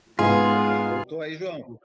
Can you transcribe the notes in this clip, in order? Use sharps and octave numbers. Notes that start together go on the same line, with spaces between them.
G#2 G#3 B3 F4 G#4 B4